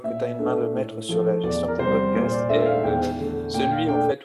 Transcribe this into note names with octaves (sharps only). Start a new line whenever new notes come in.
A#2 E5
A3 D4
A2
F3 A3
E2 D5
A#4
C3 G3 C5
A#2
C5
D5
A3 D4 E5
F5
E2 G5
D3 A3
A#2 G5
F5
A3 D4 G5